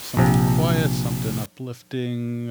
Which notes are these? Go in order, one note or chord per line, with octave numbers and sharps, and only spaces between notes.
A#1 C3